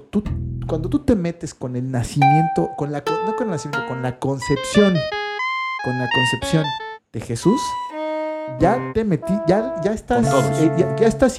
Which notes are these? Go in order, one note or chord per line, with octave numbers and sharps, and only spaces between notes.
E1 B1
G5
A4
A#3
B5
C5
D5
D#5
G#4
C6
G#5
A#5
C#4
A5
A4
B5
D#4
C3
E4
C#3 A3 C#4 F5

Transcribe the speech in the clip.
tú, cuando tú te metes con el nacimiento, con la, no con el nacimiento, con la concepción, con la concepción de Jesús, ya te metí, ya, ya estás, Con todos. eh, ya, ya estás